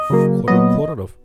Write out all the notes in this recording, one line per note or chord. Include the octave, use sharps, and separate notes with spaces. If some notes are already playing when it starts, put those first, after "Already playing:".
Already playing: D#5
C#3 F#3 A#3
A#2 F#3 B3 D#5